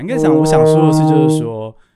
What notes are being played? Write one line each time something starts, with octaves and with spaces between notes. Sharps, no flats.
D#3